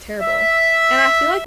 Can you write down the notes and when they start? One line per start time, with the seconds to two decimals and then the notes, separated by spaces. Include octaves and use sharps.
0.22 E5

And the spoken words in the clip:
terrible. And I feel like